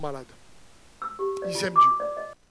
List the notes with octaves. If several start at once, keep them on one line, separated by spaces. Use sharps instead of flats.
E6
G4
D5
F4
D6
D5
D#5